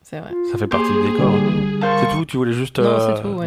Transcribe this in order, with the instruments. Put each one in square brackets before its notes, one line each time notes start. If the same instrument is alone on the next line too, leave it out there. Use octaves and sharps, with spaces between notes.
[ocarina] F4
[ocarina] A#3 [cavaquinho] G4 C5 [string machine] G#4
[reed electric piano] D3 G3
[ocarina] A#4 [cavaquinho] C5 F5 A5 [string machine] C#6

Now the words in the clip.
C'est vrai. Ça fait partie du décor. hein. Mm. C'est tout Tu voulais juste Non, euh, c'est tout, ouais.